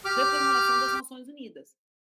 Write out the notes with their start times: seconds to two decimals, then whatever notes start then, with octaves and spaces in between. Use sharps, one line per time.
0.05 G4 D6 F6